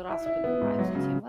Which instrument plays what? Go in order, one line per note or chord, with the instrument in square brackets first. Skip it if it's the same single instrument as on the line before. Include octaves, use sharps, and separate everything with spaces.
[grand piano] E4
E4
B3
G#2
F#3
C#3